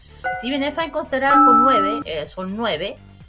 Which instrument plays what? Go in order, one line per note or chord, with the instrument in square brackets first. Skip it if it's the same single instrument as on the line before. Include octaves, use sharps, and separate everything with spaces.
[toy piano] C5 F#5
[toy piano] D4 C#5 [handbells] E6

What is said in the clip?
Si bien Fan contará con nueve, eh, son nueve,